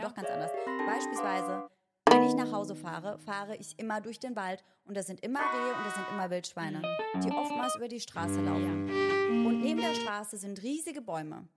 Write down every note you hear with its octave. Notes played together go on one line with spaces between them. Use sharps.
G#4 C#5 D5 E5 F5
G4 A#4
C4 B5 C6 A#6
D4 G4 A4 G5 A5 A#6
D4 B4 F5 F#5 C6 D6
D#3 B3
D#4 F#4 B4 C#6
D#5
A4
F#2
D4
D4
D#5
G2
G4
A#3
A#4